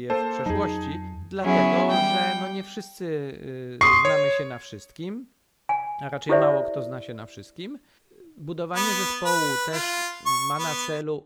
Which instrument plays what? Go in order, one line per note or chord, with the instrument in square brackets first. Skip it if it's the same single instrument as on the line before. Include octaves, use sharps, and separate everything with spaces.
[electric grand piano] A#3 A4 C5 [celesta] A5
[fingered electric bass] F2 F#3 [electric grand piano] D#4 G#4 [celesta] A5
[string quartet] F#3 B3 C#4 E4 G#4
G3 G5
[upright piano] C6 D#6 C7 [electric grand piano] C#6
[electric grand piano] C#5
[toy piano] G#5
E4 G4 A4 C5 D5 E5
[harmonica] B3
B4
F4
C#6
B3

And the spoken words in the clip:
je w przeszłości, dlatego że no nie wszyscy y, znamy się na wszystkim, a raczej mało kto zna się na wszystkim. Budowanie zespołu też ma na celu